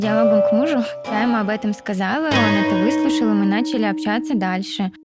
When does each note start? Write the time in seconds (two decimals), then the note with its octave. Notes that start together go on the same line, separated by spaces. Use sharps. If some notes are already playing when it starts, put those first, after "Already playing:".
0.02 C3 D4 D5 E5
1.04 E3 A#3 C4 C#4
2.31 D#4 B4 C#5